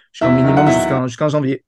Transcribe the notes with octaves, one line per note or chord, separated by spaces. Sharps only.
E2 E4 E5
D#3 F#3
F#5
E2 E4 E5